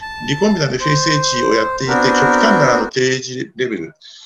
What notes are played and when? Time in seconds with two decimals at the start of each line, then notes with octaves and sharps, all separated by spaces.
0.01 A5
0.80 C5
1.88 B3 C4 D4 F#4 A#4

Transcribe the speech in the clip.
リコンビナでフェイス H をやっていて、極端なあの定時レベル